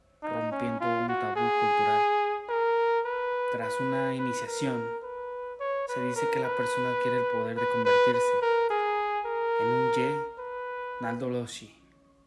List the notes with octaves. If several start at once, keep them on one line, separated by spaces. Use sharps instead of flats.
D#4
C#4
F4
F#4
G#4
A#4
B4
B4
B4
A#4
B4
C#5
B4
A#4
B4
B4
B4
B4
A#4
G#4
A#4
B4